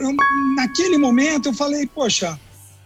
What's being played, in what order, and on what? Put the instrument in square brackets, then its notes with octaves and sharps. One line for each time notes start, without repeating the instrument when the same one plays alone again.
[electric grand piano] C#6 G#6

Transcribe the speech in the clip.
eu, naquele momento eu falei, poxa,